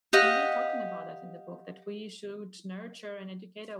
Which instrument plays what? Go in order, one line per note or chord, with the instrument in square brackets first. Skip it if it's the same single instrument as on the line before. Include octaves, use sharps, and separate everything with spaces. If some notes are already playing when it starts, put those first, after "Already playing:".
[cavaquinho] G4 D#5 F5 F#5